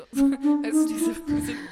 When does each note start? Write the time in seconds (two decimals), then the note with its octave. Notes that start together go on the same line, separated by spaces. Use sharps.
0.15 C#4
0.43 D4
0.71 D#4
0.99 E4
1.27 D4